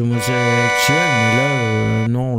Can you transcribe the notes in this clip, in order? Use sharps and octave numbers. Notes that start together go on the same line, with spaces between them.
B4 D5 F#5